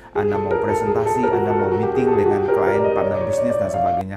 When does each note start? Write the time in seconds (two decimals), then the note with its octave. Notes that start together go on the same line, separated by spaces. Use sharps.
0.15 G#4
0.34 A4
0.51 A#4
0.69 A4
0.87 G#4
1.06 A4
1.23 A#4
1.32 F#4
1.50 A4
1.59 A#4
1.71 F#4
1.83 G4
1.95 G#4
2.07 A4
2.13 G#4
2.26 F#4
2.31 G4
2.48 A#4
2.67 A#4
2.75 D5
2.84 D#5
2.96 D5
3.02 C#5
3.13 D5
3.21 C#5
3.38 D5
3.50 D5
3.62 E5
3.74 F5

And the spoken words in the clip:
Anda mau presentasi, Anda mau meeting dengan klien, partner bisnis dan sebagainya.